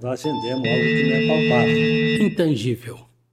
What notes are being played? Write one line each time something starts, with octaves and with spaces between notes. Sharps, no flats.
A5
D#3 E3 A#3 A4